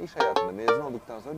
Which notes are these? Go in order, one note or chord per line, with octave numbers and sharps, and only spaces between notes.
G4 A#4
A4 C#5
A#4 D5